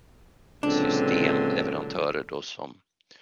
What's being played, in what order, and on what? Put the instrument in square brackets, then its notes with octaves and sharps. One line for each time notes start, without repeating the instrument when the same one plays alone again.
[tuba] C#2 [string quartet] A#2 D3 F#3 [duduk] C4 [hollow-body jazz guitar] D4